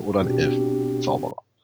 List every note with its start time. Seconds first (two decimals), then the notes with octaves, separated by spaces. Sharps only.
0.21 B2 B3 C4 D4 F#4 G4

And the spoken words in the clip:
oder einen Elfenzauberer.